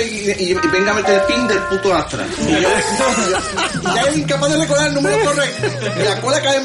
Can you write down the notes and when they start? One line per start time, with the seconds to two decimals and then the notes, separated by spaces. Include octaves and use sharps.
0.55 D#4
1.04 F4 D5 E5 F#5
2.38 D#2 A3 D4
2.50 F#5
2.65 G#4 B4 F5 G#5 A5
3.01 E5 A#5 C6 D#6 F#6 C7
3.74 D3 E3 F#3 B3
4.14 D#3 E3
5.59 B2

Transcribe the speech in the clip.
y, y- y venga a meter el pin del puto Astra. Y, yo- y yo- y ya es incapaz de recordar el número correcto. Y la cola cada vez